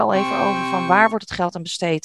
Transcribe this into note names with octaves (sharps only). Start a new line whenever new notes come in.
C3 C5 G5 C#6